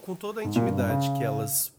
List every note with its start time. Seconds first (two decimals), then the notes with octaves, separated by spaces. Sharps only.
0.44 G#2
0.56 A#2
0.67 G2
0.78 G2
0.90 C#3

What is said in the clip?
com toda a intimidade que elas